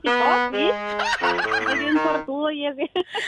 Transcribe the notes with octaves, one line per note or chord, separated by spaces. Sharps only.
B3
G#3
F2
A2
D#3